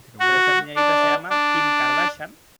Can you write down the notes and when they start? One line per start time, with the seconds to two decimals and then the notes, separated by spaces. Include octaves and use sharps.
0.20 F#4
0.76 D4
1.30 D4